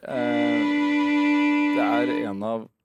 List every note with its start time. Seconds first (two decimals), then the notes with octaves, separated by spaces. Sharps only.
0.12 D4 B4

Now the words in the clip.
Eh, det er en av